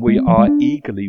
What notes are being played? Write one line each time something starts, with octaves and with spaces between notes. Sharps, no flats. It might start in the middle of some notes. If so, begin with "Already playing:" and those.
G#3
C4
F3
G#3
D4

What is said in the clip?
we are eagerly